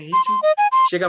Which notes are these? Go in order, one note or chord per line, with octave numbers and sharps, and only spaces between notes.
C6
C6
D#5
G#5
C6